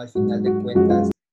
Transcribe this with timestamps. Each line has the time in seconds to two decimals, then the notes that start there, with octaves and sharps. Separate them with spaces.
0.15 G#2 F#3 F#4
0.46 F#4
0.75 F#2 F3 G#3 F#4
0.90 F4